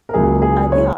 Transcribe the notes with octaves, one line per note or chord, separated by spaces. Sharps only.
A#4
C#2 C#3 F#3 A#3 E4 G#4
G#4
C#5